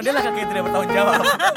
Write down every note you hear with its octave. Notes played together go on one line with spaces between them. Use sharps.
A#3 G#4
G#4
A#2
G#4
A#3 A#4